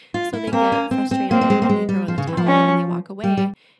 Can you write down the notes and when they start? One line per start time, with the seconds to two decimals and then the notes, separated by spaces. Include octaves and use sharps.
0.14 F4
0.33 E4
0.47 C#4
0.53 A#3 C4
0.72 C#4
0.91 C4
1.11 C4
1.30 A#3 C4
1.41 A#3
1.50 G#3
1.62 A#3
1.69 G#3
1.89 G3
2.08 F3
2.18 C#3
2.27 E3
2.37 F3
2.47 C#4
3.24 G3
3.37 G3